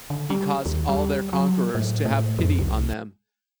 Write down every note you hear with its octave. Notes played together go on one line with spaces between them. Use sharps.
D3
G3
D#2
G3
F#3
A2
A2
F2
C2